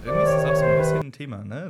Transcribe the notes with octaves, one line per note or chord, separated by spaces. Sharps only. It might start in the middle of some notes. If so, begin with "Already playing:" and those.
C2 C3 D#3 D5
C#5
C#5
C5
B4